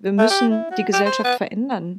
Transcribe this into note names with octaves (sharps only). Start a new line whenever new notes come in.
A3
G4
E4
F#4
G4
C5
B3